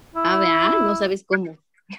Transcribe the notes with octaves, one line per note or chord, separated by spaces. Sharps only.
E4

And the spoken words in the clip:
A ver, ah, no sabes cómo.